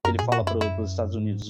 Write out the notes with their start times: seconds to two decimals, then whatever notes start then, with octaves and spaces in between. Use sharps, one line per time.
0.04 F#2 A#4
0.19 G#4
0.23 A#2
0.32 F#4
0.42 F#2
0.47 E4
0.61 E4
1.16 G#2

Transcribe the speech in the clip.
ele fala para os Estados Unidos